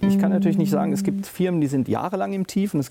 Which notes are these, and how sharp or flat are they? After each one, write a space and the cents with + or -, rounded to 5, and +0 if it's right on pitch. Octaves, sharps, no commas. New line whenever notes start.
G3 +5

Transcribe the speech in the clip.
Ich kann natürlich nicht sagen, es gibt Firmen, die sind jahrelang im Tief und es